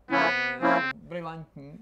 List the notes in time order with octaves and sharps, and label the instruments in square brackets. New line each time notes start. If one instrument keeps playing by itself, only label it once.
[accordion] F3 A#3 C#4 E4 [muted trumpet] B3
[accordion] F3 A#3 C#4 E4 [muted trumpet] C4